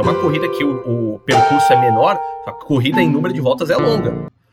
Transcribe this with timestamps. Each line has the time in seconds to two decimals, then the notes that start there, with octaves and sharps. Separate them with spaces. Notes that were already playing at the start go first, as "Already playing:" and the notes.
0.03 F4 G4 B4 C5
1.31 A4 A#4 D#5 G5
2.92 C3 B3 A5
3.79 A#1 D3